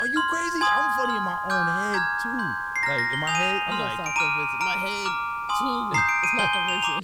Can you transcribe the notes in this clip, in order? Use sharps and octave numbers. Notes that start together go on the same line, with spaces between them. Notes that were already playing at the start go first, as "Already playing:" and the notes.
Already playing: G#6
C6 F6
G#5 C6 D#6 G#6
C6 F6
G#5 D6 F6 G6
A#5 F6 G#6
C6 G6
C7
A#5 F6 A#6
A#6
G7
G#5 D#6 G6 F7
D#7
F7
C6 F6
D7
A#5 D6 F6 D#7
A#5 F6 D7
A#5 D6 F6
G#5 C6 D#6
A#5 D#6 G6 C7
D7
D#7
G#5 C6 G6 G7
G7
F7
A#5 D6 F7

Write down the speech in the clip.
Are you crazy? I'm funny in my own head too. Like in my head, I'm You don't like, sound convincing. My head too. It's not convincing.